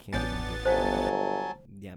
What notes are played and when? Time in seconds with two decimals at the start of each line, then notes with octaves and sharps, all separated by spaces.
0.13 A1 B3 D4 C#5 F#5 G#5 A6
0.65 G1 F#3 C5 F5 G#5 A5